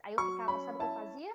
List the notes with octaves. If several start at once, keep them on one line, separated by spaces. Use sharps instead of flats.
F#3 C#6
C#4 B5
E4 A5